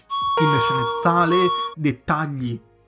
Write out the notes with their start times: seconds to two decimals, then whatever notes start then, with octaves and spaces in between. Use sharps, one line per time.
0.10 C#6
0.37 A#4
1.29 C#6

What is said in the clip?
immersione totale, dettagli